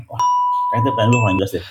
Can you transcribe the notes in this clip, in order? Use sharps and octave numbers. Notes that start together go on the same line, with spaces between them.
B5
E7